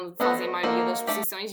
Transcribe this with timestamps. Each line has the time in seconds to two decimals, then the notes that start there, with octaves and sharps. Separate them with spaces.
0.20 B3 D4 F#4 A4 C5 D#5
0.63 A#3 D4 F#4 A4 C5 D#5
1.07 A3 D4 G4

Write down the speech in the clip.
onde fazem a maioria das exposições